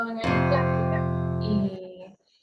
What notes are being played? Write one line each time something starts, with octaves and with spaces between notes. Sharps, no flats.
F2 C3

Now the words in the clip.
en arte plástica y